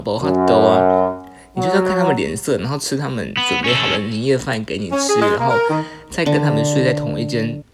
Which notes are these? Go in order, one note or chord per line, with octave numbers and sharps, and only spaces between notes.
F#2
F#3
B3
C#4 A4
C#4
G#4
G#3
A#3
A#4
D#3
D3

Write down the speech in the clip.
不，他都啊，你就是要看他们脸色，然后吃他们准备好的年夜饭给你吃，然后再跟他们睡在同一间。